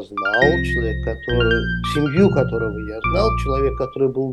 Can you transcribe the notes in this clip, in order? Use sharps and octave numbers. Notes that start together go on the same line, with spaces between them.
D6
F6
G6
C2 C3 F3 A#6
A#1 A#2 F3 G6
F6
G6
D6
G6
F6
C2 A#2 F3 F6
A#1 A#2 F3 D6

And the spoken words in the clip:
знал, человек, который, семью которого я знал, человек, который был